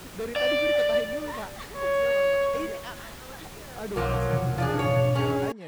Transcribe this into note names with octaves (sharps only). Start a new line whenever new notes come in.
D5
C#5
B1 F3 F#3 A#3
E1 C3 E3
F3 D4 G#4
G#2 B2 C#5
C#4 D4 G#4